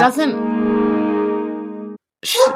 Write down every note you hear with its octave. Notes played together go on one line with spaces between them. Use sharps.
G#3 A#3 D#4